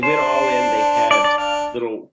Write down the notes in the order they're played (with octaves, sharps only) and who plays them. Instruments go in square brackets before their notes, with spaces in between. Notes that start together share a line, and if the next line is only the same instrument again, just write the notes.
[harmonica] D4 [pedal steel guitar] C5
[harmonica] D4 [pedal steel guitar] D5
[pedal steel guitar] D5
[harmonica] D4 [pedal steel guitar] F5